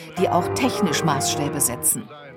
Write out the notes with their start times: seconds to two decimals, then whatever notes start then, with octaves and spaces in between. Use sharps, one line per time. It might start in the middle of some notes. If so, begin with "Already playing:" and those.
0.17 G#1 F4
0.39 G2 G3
0.62 A#1 G4
0.74 G#4
0.85 G#2 D#3 G3 G4
0.97 G4
1.07 G1 F4
1.30 F2 D#3
1.53 D#2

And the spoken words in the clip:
die auch technisch Maßstäbe setzen.